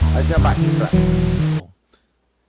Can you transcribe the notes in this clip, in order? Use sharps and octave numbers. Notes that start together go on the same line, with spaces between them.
D#2
C2 G2
D3 E3
D#1 E2 E3 F#3
D#3